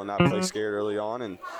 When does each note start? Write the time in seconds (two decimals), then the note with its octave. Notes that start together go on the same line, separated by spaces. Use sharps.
0.20 F3
0.25 C#3
0.31 F#3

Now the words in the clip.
and not play scared early on and